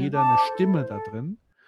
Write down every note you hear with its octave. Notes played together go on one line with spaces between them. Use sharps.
D4 A5 D6
C5
A4
E4
C5
A4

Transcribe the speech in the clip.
jeder eine Stimme da drin.